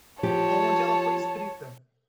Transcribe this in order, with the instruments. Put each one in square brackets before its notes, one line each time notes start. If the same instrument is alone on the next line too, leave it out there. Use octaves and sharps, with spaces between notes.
[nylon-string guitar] F3 G4 [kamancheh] C#5 A5